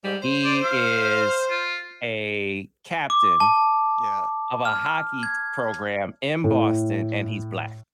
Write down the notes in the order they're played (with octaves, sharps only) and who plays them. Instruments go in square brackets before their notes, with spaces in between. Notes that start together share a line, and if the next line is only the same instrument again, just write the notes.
[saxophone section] G#2 G3
C5
[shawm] D5
F5
F4
[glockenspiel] D6
A5
F6
G#6
[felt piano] A2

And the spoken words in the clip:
he is a captain. Yeah, of a hockey program in Boston, and he's black.